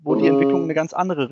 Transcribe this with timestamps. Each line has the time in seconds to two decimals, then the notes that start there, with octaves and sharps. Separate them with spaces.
0.09 C3
0.15 A2
0.21 C#3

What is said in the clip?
wo die Entwicklungen in eine ganz andere